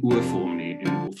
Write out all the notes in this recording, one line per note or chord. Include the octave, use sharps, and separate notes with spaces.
F2 C3 F3 D4
D3 F3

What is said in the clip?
oë vir hom nie en of